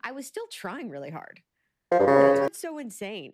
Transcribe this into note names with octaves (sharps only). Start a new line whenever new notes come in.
F3
G2
C#3